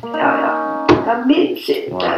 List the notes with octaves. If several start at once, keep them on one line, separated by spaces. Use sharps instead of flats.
A#3
D#4
C#4
C#4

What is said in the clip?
Ja, ja. Jag minns inte Ja.